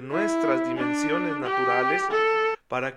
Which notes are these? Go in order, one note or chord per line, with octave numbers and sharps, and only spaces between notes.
E4
D4
G4
A4